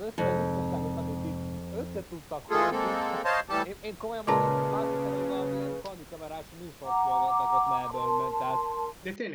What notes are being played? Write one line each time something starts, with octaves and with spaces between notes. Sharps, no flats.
F1 F2 G#2 C3
G#3 A3 F4 G#4 A4
G#3 A#3 C4 A4
C5 C#5 D#5 F5 A5 C6
A2 E3 G3 G4 A4 A5
A#2 C#3 G#3 A#4 B4 A5 C6 D6
F#5 A#5 D6
A#4 A5 C6